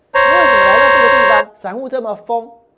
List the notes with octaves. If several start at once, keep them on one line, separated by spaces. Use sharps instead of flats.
C5 C#5 A#5